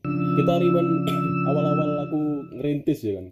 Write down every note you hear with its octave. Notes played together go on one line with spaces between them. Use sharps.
C#3 F3 D4 E6